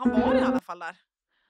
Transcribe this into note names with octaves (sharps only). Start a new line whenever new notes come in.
B3
B3
C4